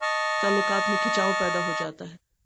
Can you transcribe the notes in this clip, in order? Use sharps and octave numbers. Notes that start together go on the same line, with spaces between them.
D#5 A5 C#6 F6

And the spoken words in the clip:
تعلقات میں کھچاؤ پیدا ہو جاتا ہے۔